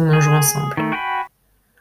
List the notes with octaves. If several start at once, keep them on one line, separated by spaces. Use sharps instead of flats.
G#4
D#3 A3
F#4 G5 G#5 A#5 B5